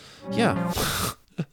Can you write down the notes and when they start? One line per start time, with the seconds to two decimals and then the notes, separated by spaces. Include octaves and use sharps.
0.22 A#2 G3 C#4
0.56 F3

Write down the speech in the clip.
ja,